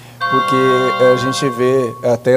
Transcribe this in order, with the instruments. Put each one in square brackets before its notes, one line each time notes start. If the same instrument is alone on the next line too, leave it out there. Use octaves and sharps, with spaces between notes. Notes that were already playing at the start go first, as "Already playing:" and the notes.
[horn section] G3 C5 F5 [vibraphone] C#6